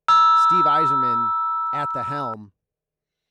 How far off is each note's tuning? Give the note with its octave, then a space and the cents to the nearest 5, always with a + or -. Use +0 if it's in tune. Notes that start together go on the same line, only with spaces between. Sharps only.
A#5 +35 E6 +0